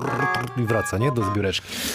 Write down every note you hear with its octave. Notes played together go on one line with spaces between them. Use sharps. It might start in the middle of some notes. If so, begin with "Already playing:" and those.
A#3 C#4 D4
F#3 G#4 C#5 D6
G4
G#5 D6
G#3
F4 D#5